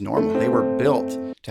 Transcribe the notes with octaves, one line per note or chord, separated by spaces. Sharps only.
A3
C4
C4